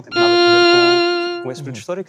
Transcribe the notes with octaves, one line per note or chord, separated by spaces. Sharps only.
F4 F6